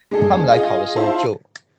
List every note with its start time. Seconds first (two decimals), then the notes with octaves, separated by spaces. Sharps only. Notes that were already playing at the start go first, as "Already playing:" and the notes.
0.11 G#3 D4 G#4 A4
0.51 F4 G#4 D#5
0.96 E4 F4 C5 A5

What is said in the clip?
他们嗯来考的时候就